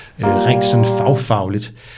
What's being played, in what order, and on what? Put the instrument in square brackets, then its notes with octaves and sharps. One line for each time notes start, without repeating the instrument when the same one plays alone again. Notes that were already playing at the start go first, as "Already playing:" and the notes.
[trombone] G3 [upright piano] A#3 F4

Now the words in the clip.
øh, rent sådan fagfagligt,